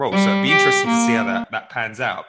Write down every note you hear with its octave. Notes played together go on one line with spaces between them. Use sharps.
G3
G4
A#3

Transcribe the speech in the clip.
role. So it'd be interesting to see how that, that pans out.